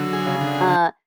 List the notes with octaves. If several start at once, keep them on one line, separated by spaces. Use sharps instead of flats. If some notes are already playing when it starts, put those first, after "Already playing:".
Already playing: D3 F#3
G#4
C#3
D3